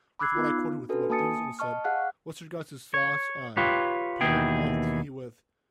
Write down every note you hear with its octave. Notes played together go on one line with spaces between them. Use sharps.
B5 D6 E6 F#6 G#6 C7
B3 D#4 F4
C#4 D4 F#4 A4 B4
A#3 G#5 A5 D#6 A6 C#7
D#5 A5 C#6 F6
G#4 F5 F#5 F6 F#6
C#5
F4 G4 B4 C#5
D#2 B2 E3 G#4 G5